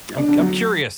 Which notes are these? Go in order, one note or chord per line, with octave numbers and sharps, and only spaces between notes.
D4
D3
F#3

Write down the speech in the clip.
I'm, I'm curious.